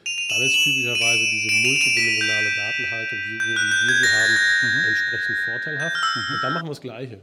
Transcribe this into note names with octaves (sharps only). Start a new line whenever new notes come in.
D#7 F7
D#7 F7
E7 F#7
E7 F#7
E7 F#7
D#7
D7 E7
D7 E7
D#7 F7
E7
D#7 F7
B6
G6
G6
F#6
G6
G#6
A#6
A6
G#6
G6
F6
E6